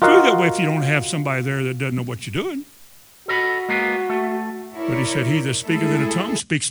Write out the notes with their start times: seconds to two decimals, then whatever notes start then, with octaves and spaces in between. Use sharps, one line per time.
0.02 F4 F#4 A#4 D#5 F5 F#5
3.28 F#4 A4 D#5 B5
3.69 G#3 A#3 B3
4.10 A3
4.73 E4 A#4 C#5 D5
5.65 G#3 A3 E4 G#4 A4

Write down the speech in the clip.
food that way if you don't have somebody there that doesn't know what you're doing. But he said, He that speaketh in a tongue speaks